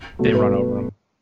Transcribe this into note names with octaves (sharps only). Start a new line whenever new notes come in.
B2 F#3 A3
B4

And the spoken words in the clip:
they run over them.